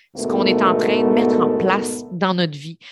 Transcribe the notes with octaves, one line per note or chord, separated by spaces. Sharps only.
D2 G#2 B2 A3 B3 A#4